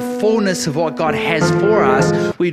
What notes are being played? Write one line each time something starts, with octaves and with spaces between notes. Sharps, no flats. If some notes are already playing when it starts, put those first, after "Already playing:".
Already playing: B3
A3
F3
G#3
G#3
F3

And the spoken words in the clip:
fullness of what God has for us. We